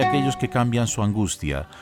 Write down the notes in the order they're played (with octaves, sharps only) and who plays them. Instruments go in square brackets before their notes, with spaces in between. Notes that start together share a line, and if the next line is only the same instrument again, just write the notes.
[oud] F#4